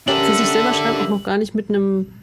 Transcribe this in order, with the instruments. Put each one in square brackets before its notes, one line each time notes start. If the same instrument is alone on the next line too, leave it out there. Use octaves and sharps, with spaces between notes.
[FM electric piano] C#4 G4 A#4 [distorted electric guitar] D4 A4 [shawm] E5 [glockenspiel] F#7